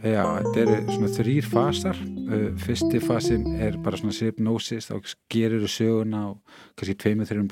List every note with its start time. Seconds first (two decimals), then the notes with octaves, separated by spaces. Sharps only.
0.24 G#3 C5
0.40 A#2
0.45 A#4
0.56 G#3
0.66 G#4
0.72 A#2
0.88 G#3 G4
1.04 A#2
1.21 A#2
1.36 G#3
1.52 G3 F4
1.69 F2
1.84 C4
2.01 G3
2.17 C4
2.33 G3
2.49 F2
2.65 G3
2.81 C#3 E4
2.97 E3
3.03 E4
3.13 C#3
3.24 F4
3.29 C#2
3.46 E3 E4
3.62 E3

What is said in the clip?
Já, þetta eru svona þrýr fasar. Uh, fyrsti fasin er bara svona sipnósis, þá gerir þú söguna og kannski tveimur þrjum